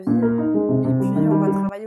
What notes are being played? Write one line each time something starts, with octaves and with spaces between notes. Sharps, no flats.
A#2
A#4
D#4
G#3
C3
C3
G3
D#3
G3
G3